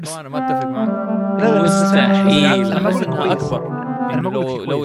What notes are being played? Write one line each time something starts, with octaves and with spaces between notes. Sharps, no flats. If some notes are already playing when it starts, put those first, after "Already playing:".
C4
A3
G3
G3
A3
G3
F#3
C3
D3
C3
D3
E3
D3
B3
C4
B3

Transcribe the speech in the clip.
مستحيل أنا ما أتفق معك. لا لا أنا مستحيل. أنا ما أقول إنها كويس. أكبر. انه ما أقول لك لو لو.